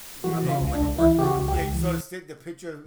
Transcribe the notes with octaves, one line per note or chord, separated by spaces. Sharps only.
E3 F#4
C#3
F4
C#2
D4
C#2
E3 E4
C#3 G4
F#4
C#2
G4
C#2
E3